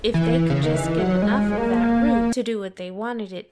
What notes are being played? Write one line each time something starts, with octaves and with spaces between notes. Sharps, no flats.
E3
C#3
D#3
E3
F#3
G#3
A#3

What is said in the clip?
If they could just get enough of that root to do what they wanted it